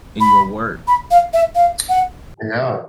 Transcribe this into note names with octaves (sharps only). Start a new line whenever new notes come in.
B5
B5
F5
E5
F5
F#5